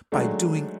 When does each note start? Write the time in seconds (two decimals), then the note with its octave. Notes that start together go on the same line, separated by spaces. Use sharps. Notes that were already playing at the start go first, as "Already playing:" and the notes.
0.12 D#3 F#3 G#3 A3 D4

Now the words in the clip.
by doing